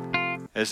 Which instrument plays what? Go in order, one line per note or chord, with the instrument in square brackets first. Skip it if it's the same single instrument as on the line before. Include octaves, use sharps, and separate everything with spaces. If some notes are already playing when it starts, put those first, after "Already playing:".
Already playing: [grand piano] C3 F3 A3
[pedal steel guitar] F4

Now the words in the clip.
as